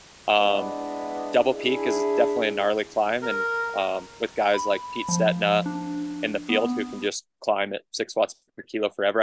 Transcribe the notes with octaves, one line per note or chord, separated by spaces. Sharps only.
G#3 B3 D4 E4 B4 D#5
D4 E4 G#4
A#4
B5
F3
D4
B3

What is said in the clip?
Um, Double Peak is definitely a gnarly climb, and um, with guys like Pete Stetina in the field who can just climb at six watts per kilo forever.